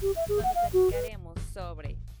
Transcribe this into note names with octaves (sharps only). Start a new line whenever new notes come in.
G4
E5
G#4
F#5
F5
F#4
B4